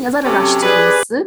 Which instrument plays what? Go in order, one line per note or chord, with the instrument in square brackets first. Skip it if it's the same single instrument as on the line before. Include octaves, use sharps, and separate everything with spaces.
[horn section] F#2 C3 C#4 G4 A4 C#5
G#4 B4 D5